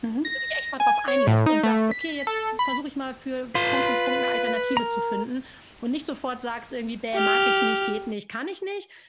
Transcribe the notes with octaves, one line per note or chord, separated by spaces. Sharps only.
A#6
G#5
C#5
A2
D#4
A3
B6
A4
B5
F4 B4 C6
A#4 A#5
G4 F6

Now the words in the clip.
Mhm. Wenn du dich echt mal drauf einlässt und sagst, okay, jetzt versuche ich mal für Punkt, Punkt, Punkt eine Alternative zu finden und nicht sofort sagst irgendwie, bäh, mag ich nicht, geht nicht, kann ich nicht,